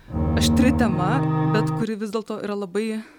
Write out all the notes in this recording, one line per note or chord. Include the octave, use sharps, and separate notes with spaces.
F#1 D#2
C3 D#3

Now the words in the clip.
aštri tema, bet kuri vis dėlto yra labai